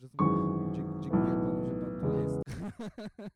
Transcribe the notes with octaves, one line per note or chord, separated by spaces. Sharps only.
G#1 F#2 E3 G#3 C#6
B1 A2 E3 B3
E2 C#3 G#3 B3